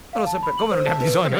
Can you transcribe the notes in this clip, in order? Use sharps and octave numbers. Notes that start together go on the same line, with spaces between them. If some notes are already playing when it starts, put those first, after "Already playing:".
F5
A5
B5
F#7
C5
A5
B4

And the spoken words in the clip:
Lo sapevo. Come non ne ha bisogno?